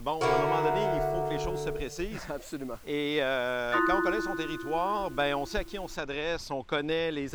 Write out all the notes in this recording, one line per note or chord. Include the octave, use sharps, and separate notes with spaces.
D3 E4 F#4 A#4
E4 F4 C6 D#6 F#6 A6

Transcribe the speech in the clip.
bon, à un moment donné, il faut que les choses se précisent. Absolument. Et quand on connaît son territoire, ben on sait à qui on s'adresse, on connaît les